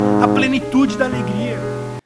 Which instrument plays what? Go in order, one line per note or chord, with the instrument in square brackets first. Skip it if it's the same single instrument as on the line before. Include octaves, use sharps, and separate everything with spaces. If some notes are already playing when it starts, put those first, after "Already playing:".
Already playing: [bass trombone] G#2 [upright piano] B2 G#3 C4
[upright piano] D#4
D4
G#4
G#3
B2
D4
G#4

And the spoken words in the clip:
a plenitude da alegria,